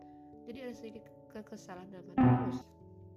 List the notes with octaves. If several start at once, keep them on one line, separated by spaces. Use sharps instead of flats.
B2 B3 C4